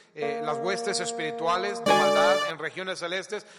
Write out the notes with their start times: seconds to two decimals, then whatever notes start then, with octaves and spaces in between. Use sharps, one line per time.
0.22 A#3
1.86 D3 G#3 F#4 D5 G#5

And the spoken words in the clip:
eh, las huestes espirituales de maldad en regiones celestes.